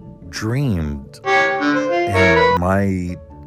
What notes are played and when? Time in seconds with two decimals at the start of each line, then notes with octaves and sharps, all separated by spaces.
1.27 G4 C#5
1.61 D3
1.75 C5
1.91 F4
2.15 E4 A#4 C#5
2.36 B4 B5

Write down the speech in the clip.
dreamed in my